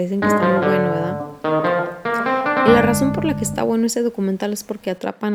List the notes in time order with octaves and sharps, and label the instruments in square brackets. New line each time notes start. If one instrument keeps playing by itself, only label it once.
[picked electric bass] G#2 G3 D4 [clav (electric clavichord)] G#3
[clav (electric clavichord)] F3
D3
D#3
F3
A#3
C4
D4
C4
[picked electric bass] G1 F2 D3 G#3 [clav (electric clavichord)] D4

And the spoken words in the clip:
dicen que está muy bueno, ¿verdad? Y la razón por la que está bueno ese documental es porque atrapan